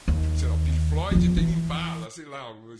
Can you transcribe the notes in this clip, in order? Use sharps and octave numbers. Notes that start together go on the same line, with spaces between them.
D#2
E2 F3
E3